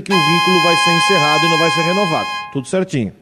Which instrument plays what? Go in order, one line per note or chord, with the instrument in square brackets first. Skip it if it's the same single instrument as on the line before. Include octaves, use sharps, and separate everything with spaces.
[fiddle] G#5 C6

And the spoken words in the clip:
que o vínculo vai ser encerrado e não vai ser renovado. Tudo certinho.